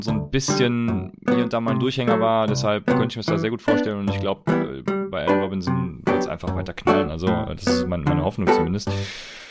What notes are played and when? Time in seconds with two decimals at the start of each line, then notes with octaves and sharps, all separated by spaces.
0.08 D2
0.48 D3 G3
0.88 F#2
1.28 F#3 B3
1.68 C3
2.08 F#3 A3
2.48 C2
2.88 C3 F#3 B3
3.28 E3
3.68 B3 D4
4.07 G2
4.47 E3 G3 B3 E4
4.88 G3
5.27 D4 G4 B4
5.67 C3
6.07 F#3 B3 D4 G4
6.47 F#2
6.87 F#3 A3 D4 F#4
7.27 A2
7.67 F#3 B3
8.07 D3
8.47 G3 B3 F#4 A4
8.87 G2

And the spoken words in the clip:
so ein bisschen hier und da mal ein Durchhänger war. Deshalb könnte ich mir das da sehr gut vorstellen und ich glaube, bei Allen Robinson wird es einfach weiter knallen. Also das ist mein, meine Hoffnung zumindest.